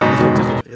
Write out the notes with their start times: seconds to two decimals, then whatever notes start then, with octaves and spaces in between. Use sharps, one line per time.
0.01 F#1 G#2 B2
0.18 F#2 D#3 G#3 B3
0.36 E1